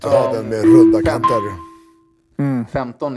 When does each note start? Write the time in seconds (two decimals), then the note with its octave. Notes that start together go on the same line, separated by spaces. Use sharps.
0.12 C#5
0.64 E4
1.24 C6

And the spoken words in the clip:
du Ja, har den med runda fem. kanter. 15